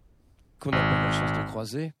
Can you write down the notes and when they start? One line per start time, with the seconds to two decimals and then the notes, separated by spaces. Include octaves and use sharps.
0.72 G#1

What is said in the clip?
qu'on n'a pas eu la chance de croiser.